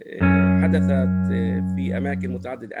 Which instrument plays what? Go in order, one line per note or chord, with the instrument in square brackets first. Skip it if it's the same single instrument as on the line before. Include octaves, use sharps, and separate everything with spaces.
[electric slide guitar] F#2 C#4